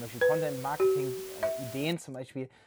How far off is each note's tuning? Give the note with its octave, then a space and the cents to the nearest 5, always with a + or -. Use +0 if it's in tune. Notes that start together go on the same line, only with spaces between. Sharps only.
B4 +20
F#4 +45
E5 -15